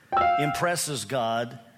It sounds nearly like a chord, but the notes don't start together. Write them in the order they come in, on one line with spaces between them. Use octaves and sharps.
G5 E6 F5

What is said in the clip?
impresses God